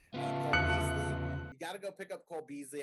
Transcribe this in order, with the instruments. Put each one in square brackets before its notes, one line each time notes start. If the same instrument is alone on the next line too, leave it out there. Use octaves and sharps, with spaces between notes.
[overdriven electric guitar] C#3 B3 [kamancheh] A3 F4
[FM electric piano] E2 D3 [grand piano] F#6 C#7 F#7